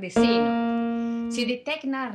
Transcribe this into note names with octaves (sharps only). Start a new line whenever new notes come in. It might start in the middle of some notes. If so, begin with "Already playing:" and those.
A#3